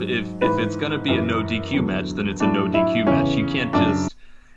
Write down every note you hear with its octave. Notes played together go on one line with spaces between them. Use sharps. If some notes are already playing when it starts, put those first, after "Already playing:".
Already playing: G#2 F#3
G#2 E3 B4
F#2 E3
E2 D3 F#3
A2 D4
F#3
E4
E2 C#3 E3 C#4
F#2 C#3 F#3 D4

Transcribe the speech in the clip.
if if it's gonna be a no DQ match, then it's a no DQ match. You can't just